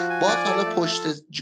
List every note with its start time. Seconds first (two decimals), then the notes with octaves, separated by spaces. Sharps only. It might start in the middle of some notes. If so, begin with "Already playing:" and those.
Already playing: F3 F4 F#4
0.10 G#5
0.28 F3 F4 D5
0.46 A4
0.66 A3
0.84 A4